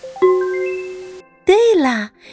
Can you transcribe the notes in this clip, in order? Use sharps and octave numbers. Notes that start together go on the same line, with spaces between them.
F#4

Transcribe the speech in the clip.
对啦，